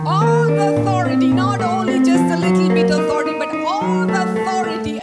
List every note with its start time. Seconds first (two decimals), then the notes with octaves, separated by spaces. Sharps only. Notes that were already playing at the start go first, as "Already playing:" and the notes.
Already playing: D#3
0.21 A#3
0.49 D4
0.76 A#2
1.05 C4
1.32 A#2
1.59 A3
1.88 C4
2.15 F3
2.43 F#3
2.70 A#3
2.98 D#4
3.26 D#4
3.53 D#4
3.81 F#3
4.08 A3
4.36 A3
4.64 A3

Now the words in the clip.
All the authority, not only just a little bit authority, but all authority